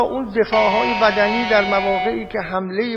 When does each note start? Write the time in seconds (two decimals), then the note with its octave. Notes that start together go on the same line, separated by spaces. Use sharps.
0.53 F#5 A#5